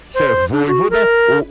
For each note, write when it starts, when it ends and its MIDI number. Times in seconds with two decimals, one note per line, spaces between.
0.14 0.45 72
0.53 0.62 62
0.67 0.89 66
0.90 1.38 70